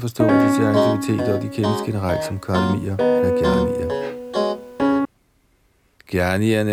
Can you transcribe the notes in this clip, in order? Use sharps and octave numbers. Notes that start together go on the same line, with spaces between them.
D#4
B2 C#4
G#3 D#4 F#4
B2
G#3 D#4 F#4
D#3
F#3 A#3 F4
D#3 B3
F#3 A#3 F4
C#3
G#3 C#4 F#4
C#3 C#4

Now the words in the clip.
forstå disse aktiviteter, og de kendes generelt som kardemier eller gernier. Gernierne